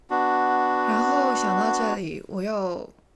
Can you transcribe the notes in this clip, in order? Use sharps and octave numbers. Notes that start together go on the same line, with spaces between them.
B3 D4 F#4